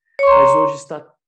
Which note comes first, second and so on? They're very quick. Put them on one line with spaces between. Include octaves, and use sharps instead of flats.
C#5 C#6 C6 A#5